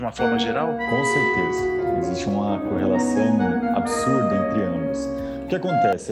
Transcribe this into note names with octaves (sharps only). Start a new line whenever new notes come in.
A#3 F#5
A#3
B5
G#4
F#4
F#4
F#4
F4
C#4
D#4
C#4
B3
C#4
B3 A#5
G#5
A#3 F#5
F5
A#3 D#5
C#4
C#4
F5